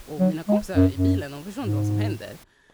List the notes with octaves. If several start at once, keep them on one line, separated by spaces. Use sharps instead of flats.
F#3
G#3
F#2
F#2
G#2